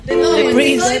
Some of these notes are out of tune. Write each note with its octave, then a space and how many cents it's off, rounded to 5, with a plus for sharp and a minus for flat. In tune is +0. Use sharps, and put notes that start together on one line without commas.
F4 +0 A4 +0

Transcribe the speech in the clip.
De De Prince.